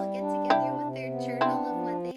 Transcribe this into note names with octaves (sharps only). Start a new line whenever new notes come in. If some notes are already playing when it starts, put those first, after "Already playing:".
Already playing: G3 E4 G4
D4
C3 E4 G4
C3
B3
C4 D4 E4
F3